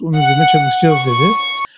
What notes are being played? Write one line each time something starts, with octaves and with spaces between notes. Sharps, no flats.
F#5
C#6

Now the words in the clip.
Onun üzerine çalışacağız dedi